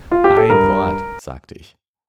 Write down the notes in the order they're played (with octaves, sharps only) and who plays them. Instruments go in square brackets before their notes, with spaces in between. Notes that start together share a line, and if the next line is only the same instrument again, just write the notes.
[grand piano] F4
G4
A4
G2 A#4